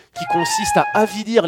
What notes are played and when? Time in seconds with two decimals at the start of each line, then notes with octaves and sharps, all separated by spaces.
0.16 F5
0.27 G#5
0.38 A#5
0.49 A5
0.59 G#5